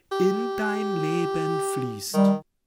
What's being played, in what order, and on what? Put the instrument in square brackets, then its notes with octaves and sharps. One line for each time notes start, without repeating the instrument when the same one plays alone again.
[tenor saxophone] G4
[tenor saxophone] D#3 [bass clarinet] G3